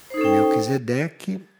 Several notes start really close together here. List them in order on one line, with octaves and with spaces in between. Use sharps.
C5 D#4 A4 C#4 G5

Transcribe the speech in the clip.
Melquisedeque